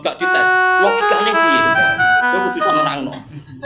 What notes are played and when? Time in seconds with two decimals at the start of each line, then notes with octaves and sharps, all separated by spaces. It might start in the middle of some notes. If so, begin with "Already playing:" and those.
0.21 F#4
0.85 A#4
1.01 G#4
1.33 E4
1.75 G5
1.98 F#5
2.22 B3
2.61 D#5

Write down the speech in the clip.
gak dites. Logikane piye? Kowe kudu iso nerangno.